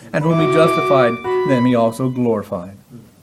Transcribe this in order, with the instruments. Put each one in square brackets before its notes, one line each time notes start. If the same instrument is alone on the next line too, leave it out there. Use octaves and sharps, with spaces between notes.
[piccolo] B5
[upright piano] E4 [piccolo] D6
[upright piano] F#4
E4
F#4
E4
F#4
[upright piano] F#4 [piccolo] B5